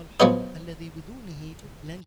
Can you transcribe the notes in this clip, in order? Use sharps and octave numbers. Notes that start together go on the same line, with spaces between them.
F3 F#3 B3 D#4